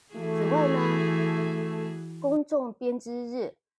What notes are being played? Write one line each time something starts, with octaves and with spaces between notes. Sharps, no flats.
E3 A3 F#4 G#4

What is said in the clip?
此外呢，公众编织日